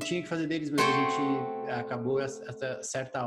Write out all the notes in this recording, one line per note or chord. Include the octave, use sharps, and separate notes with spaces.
E5
A3 C4 F#4 C5 C#5 G5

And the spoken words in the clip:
tinha que fazer deles, mas a gente acabou até certa